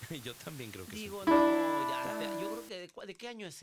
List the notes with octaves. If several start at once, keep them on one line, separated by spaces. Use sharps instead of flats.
D4 E4